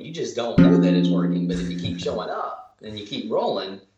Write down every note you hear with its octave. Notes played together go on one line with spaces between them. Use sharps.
F3 C4 C#4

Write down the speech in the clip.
You just don't know that it's working. But if you keep showing up and you keep rolling,